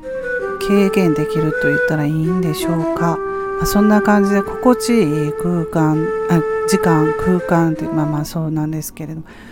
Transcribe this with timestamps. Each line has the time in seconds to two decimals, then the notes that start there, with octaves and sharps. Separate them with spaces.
0.04 C5
0.22 B4
0.41 G4
0.59 G4
0.77 A4
1.51 B4
2.24 F#4
2.43 F#4
2.61 E4
2.79 E4
2.97 G4
4.44 A4
5.91 A4
7.38 C5
7.76 D#4
7.86 E4